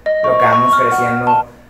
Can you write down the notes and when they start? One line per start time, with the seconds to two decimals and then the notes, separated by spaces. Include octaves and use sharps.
0.06 D#5
0.24 C#6
0.53 C#6
0.73 F6
0.92 F#5
1.27 A5